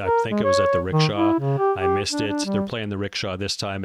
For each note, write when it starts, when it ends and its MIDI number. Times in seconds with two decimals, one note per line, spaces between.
0.04 0.22 70
0.30 0.43 56
0.44 0.79 73
0.91 1.06 51
1.15 1.35 64
1.40 1.58 49
1.58 1.72 67
1.77 2.00 67
2.11 2.26 62
2.28 2.44 62
2.45 2.64 55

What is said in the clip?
I think it was at the Rickshaw. I missed it. They're playing the Rickshaw this time.